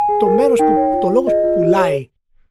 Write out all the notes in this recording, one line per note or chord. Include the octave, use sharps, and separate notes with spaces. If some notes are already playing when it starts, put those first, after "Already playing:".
Already playing: G#5
G#4
A#4
A#4
D#4 G5
C#5
F4
F4
G#4 D#5
F4
G4
C#5